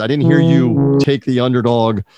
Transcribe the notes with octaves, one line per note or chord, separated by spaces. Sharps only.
E3
C#3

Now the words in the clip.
I didn't hear you take the underdog